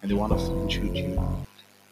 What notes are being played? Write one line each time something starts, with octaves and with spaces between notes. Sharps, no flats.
A#1
F1 E3
F1
F2
C#3
F1